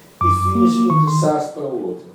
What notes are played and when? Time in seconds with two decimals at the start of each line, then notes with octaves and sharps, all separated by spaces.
0.21 F#2 D6
0.55 A#3
0.90 D#3 C#6
1.07 C6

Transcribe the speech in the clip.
e finge interessar-se para o outro.